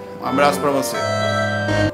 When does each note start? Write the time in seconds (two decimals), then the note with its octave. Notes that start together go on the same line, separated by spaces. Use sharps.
0.24 F#2 C3 A4
0.64 F4 A#4
0.94 G#2 E5 G6
1.68 G1 D#4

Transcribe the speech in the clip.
Um abraço para você.